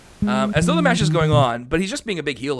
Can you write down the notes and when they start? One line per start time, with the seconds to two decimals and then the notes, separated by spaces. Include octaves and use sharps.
0.22 G#3
0.56 D#3
0.62 F3
1.01 D#3
1.21 D#3
1.32 B2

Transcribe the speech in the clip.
um, as though the match is going on, but he's just being a big heel